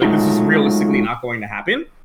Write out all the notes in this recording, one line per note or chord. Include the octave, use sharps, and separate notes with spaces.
F#3 G#3 A3 D#4 F4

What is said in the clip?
Like this is realistically not going to happen.